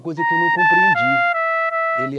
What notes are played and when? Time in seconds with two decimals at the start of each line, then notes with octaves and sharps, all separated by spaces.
0.19 A#5
0.57 A5
0.95 F5
1.34 E5
1.71 E5